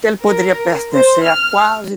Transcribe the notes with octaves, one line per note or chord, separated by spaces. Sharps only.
A#4
C5
F6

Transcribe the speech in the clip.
que ele poderia pertencer a quase